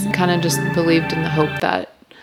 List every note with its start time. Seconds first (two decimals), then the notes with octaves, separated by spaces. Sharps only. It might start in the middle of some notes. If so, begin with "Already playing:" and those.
Already playing: E2 C#3 G3 A5
0.34 A5
0.82 G5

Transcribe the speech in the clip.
Mm-hmm. Kind of just believed in the hope that,